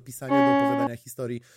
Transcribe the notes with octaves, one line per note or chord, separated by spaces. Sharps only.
C#4